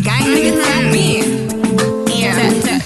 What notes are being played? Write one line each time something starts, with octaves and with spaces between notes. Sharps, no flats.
A4
D#4
C4
A3
G3
A3
A3
A3
C4
A#3
A#3
A3
G3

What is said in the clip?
gang, nigga, tap in. Yeah. Tap, tap,